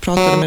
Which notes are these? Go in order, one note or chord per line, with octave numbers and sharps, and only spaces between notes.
F#3